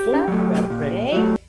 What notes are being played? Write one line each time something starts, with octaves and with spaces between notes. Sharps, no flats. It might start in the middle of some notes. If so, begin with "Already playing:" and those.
Already playing: G4
F#3 A3
A#2
F#3 A3